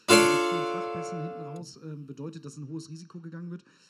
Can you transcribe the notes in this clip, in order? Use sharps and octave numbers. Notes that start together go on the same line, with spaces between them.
D4 F4 A4 C#5 D5